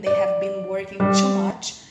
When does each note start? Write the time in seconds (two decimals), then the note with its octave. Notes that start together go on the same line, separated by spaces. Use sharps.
0.06 D5
1.00 G3